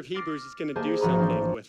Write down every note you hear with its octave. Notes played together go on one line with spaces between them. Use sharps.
D6 F6 A6 A#6 C7 D7
A#3 G4 G#4 C5 D#5 A5
G#1 F3 F#4 D#5 A#5 B5
E3 C4 D4 D#4 C5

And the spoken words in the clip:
of Hebrews is going to do something with